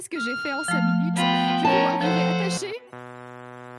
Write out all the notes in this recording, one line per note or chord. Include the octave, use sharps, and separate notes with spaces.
F6
F3 A3
B3 F4 G5 B5
C#4 A#4 A5
F3 A4 C5 F#5